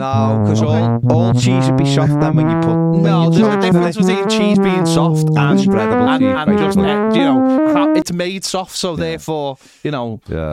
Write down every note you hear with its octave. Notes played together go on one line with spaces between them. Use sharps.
A2
G#2
A2
A2
A#2
B2
A#2
B2
B2
C3
C#3
D3
D#3
D#3
E3
A3
G#3
G3
F#3
F3
F#3
G3
A3
G#3
G3
F#3
E3
D#3
D3
G3
G3
A3
B3
C4
C4
G#3
G3
G3
G#3
A3
C#4
C4
D#4
D4
D#4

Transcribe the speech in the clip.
No, because Okay. all all cheese would be soft then when you put when No, you there's a toast difference it. between cheese being soft And and spreadable and, cheese, and just basically. uh, you know how it's made soft, so therefore you know Yeah.